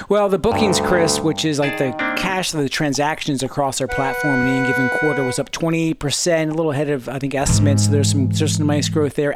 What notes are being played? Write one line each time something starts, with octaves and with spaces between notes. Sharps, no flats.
D2 G2
D#3 G#4 D5 A5
A#3 C4 D4
B4 F#5
G#2 E3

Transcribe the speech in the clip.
Well, the bookings, Chris, which is like the cash of the transactions across our platform in any given quarter, was up 28%, a little ahead of I think estimates. So there's some there's some nice growth there.